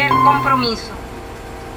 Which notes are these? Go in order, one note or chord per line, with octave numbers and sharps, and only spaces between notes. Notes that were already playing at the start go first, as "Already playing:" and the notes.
Already playing: C3 C4
C6